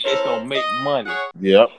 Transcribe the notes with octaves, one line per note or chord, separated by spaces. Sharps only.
C4 E4 A4 A#4 C5 C#5
D#5
G#4 C#5 F#5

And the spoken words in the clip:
it's gonna make money. Yep.